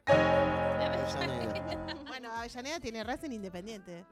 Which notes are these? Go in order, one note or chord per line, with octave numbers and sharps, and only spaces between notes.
F1 D#4 C#5 G#5 A#6